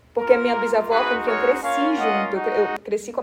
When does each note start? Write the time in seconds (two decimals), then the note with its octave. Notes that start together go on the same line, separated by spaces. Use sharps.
0.19 A#3 F4 A#4
0.90 G#3 D#4 F#4 G#4 B4
1.26 A#4 C#5
1.62 A#3 C#4 F4 C#5 F5
1.97 D#5 F#5
2.33 G#3 D#4 F#4